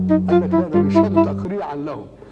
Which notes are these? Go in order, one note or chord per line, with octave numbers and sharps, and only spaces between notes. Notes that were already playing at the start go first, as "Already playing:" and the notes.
Already playing: F#2 F#3
D#4
F4
E4
G2 G3 F4
E4
E4